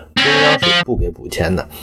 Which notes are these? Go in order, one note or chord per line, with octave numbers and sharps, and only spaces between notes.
C4 C#4
F3